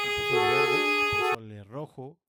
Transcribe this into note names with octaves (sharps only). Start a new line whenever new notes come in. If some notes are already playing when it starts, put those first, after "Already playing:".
Already playing: G#4
F#4 A4
D4
F#4 A4